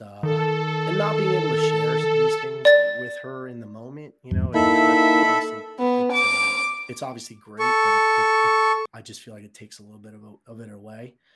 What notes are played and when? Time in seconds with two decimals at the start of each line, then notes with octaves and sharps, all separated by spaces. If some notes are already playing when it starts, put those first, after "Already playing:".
0.23 D#3 A4
2.65 D5 A6
4.31 E2 G2
4.54 A#3 D#4 E4 A4 E5 B5
5.79 B3
6.13 D6
7.59 A4 C#6